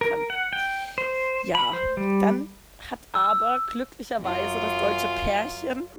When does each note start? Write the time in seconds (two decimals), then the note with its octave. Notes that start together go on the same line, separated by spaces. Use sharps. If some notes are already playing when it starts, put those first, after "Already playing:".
0.01 A#4
0.30 F#5
0.53 G5
0.98 C5
1.55 B5
1.73 C5
1.97 G3
3.15 E6
4.21 F#2 F4